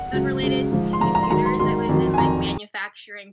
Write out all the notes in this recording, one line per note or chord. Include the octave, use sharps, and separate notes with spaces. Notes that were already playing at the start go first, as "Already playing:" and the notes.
Already playing: F#5
C#2 C#3 F#3
C#2 C#3 F#3
G#2 F3
C6
G#2 F3 A#5
A#5
C6
G#2 D#3 F#3 A#5
C6
G#2 D#3 F#3 C6
F2 D#3 F#3
G#5
F2 D#3 F#3 A#5